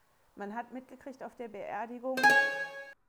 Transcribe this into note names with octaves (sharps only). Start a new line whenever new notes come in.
C5
G#5
C#5